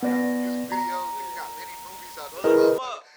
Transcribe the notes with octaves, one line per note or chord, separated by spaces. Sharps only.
B3 D5 A#6
A#5
E4 G#4 A#4 B4 D#5